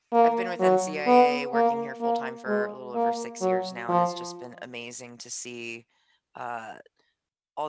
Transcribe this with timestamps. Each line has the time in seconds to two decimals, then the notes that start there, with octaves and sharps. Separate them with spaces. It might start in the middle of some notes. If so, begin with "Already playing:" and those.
0.13 A#3
0.60 F#3
1.07 B3
1.54 A#3
2.01 A#3
2.47 G#3
2.95 A#3
3.41 F#3
3.89 F3